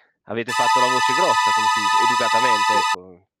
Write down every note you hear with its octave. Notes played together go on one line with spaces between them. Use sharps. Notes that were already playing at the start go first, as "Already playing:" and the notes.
A5 B5 D#6